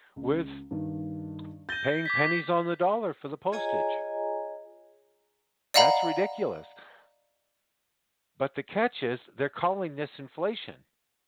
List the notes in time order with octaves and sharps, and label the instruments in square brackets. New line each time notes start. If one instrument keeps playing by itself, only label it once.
[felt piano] C#2
G2 D#3
[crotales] G6 A#6 G7 [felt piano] A6 D#7
[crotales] D6 G#6 B6
[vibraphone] F4 G#4 C#5 D#5 G#5 A#5
[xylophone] D5 D#5 F5 F#5 A#5 B5